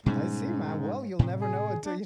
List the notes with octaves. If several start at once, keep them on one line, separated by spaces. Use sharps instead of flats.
G#2 B2 G3 C#4
A2 C3
G#4
D4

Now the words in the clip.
I see, man. Well, you'll never know until you